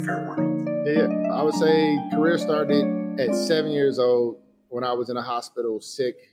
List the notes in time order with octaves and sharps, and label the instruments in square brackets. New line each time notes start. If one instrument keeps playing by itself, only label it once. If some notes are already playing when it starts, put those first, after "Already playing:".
Already playing: [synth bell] D3 F3 D#4
F5
D3 F3 A#3 D#4 C#5
D5
F#3 A3 D4 D5
D#5
E5
G#5
F#3 A3 D4 A#5
G#5
G#5
G5
F#3 A3 D4 F5
C#5
D5
C#5
F#3 A3 D4 D5
C#5
G#3 C4 F4 D5
D#5